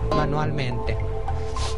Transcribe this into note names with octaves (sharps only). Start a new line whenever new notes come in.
A#2 G3 G#3 C#4